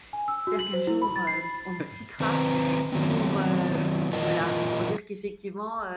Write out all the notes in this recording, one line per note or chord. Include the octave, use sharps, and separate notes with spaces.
G#5
E6
F#4
F#7
C5
E4
B5
A6
C7
D#3 C4 B4 C5 A#5
D#3 F#3 B3 C4
A#2 E3 F4 A#4 D#5 A5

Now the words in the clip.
J'espère qu'un jour, euh, on me citera pour, euh, voilà, pour dire qu'effectivement,